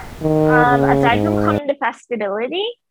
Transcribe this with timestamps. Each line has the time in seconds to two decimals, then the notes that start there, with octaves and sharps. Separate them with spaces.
0.22 D#3
0.66 C#3
1.11 G#2